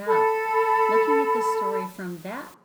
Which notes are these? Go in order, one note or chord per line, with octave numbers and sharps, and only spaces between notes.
A4 B5